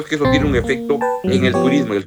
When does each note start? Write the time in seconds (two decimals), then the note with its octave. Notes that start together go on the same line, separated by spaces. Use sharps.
0.25 A#1 C3 C4 G5 C6 A6
0.38 A#1 E2 G3
0.64 A#3
1.01 B4 G5 A5
1.24 G2 F#3
1.54 F3 B3 G4 C#5